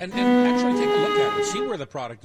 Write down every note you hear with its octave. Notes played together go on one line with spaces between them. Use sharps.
B3
G#4